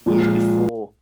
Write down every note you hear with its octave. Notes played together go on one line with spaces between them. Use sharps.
A#2 F3 G#3